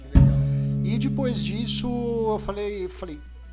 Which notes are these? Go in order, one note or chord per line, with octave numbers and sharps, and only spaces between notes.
C#3 G#3